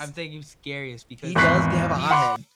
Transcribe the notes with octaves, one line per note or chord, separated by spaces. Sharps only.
G#1 E2 C#6 F#6 B6 C7
F#5 B5 C6 D6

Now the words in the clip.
I'm thinking scariest because he does have a he's hothead.